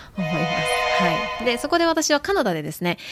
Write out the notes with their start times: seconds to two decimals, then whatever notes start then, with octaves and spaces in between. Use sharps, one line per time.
0.20 B4 D#5 F5 F#5 A5 C6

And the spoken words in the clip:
思います。はい。で、そこで私はカナダでですね、